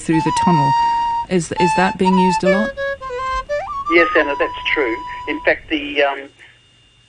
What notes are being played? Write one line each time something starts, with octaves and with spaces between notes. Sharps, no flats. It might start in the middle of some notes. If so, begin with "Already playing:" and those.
A5
B5
A#5
A5
A#5
B5
A#5
A5
D5
C#5
C#5
C5
B4
C5
D5
G5
D6
C#6
D6
D#6
C6
B5
C6
B5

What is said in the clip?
through the tunnel. Is is that being used a lot? Yes, Anna, that's true. In fact, the um,